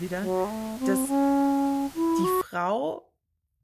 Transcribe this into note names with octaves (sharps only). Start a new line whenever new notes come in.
F#3
G#3
A3
C4
C#4
E4
F#4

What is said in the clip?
wieder, dass die Frau